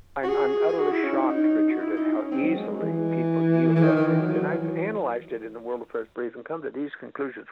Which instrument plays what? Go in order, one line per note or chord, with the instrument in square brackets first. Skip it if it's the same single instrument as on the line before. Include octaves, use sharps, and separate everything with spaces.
[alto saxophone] F#4
G#4
G#4
F#4
E4
C#4
D#4
D#4
F#4
E4
D#4
C#4
C4
F#3
G#3
G#3
E3
E3
D#3
D#3
E3
F#3
F#3
E3